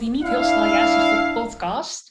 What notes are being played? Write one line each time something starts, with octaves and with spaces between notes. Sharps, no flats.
D4 E4 F5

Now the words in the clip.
die niet heel snel ja zegt op podcast.